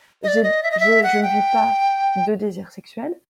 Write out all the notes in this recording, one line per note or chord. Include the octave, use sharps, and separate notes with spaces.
D#5
D5
D#5
E5
D#5
E5
F#5
G5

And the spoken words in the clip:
j'ai, j'ai, je ne vis pas de désir sexuel,